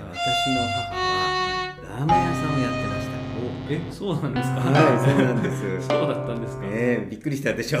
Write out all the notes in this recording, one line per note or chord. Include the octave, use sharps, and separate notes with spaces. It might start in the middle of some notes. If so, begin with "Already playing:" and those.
F5
F#4
G1 C3 D#5 G#5
C3 B3
A#2 F#3 D#4 E4 D#5 G5
D3 D5